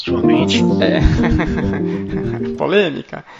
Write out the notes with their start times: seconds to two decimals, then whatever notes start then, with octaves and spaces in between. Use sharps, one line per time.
0.07 F2
0.23 D#3 A#3 F4
0.39 G2
0.54 F3 A#3
0.69 G2
0.84 F3 D#4
1.00 D#2
1.15 D#3 A#3
1.32 D#3
1.46 G3 A#3
1.62 G2
1.77 F3 D#4 G4
1.93 G2
2.08 D#3 G3
2.24 A#2
2.39 A#3 G4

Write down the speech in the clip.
ultimamente. Nossa, é. Polêmica.